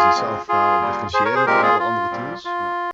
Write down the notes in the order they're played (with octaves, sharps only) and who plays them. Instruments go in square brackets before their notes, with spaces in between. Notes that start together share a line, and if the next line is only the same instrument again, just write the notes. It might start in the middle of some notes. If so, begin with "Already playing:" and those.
Already playing: [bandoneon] F4 G#4
C#3 G#3 C4
F4 G#4
C#3 G3 A#3
G#4 C5
A#4 C#5
G#4 C5
A#2 G#3 C4 G4 A#4
F4 G#4
F4
A#2 G3 C4
F4